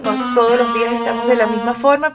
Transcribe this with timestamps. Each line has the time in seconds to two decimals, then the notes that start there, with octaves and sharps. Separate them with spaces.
0.05 C4
0.20 B3
0.49 A#3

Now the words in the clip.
no todos los días estamos de la misma forma,